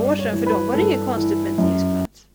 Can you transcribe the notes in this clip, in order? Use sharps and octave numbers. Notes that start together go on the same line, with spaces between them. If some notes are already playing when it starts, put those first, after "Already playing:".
Already playing: G2 D5
C#5
E3
B4
G2 A4
E3
F#2